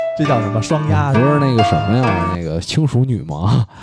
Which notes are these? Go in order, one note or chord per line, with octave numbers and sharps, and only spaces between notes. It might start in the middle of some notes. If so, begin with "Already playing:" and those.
Already playing: E5
G3 D4
A2
E3 A#3
A2 F5
E3 A#3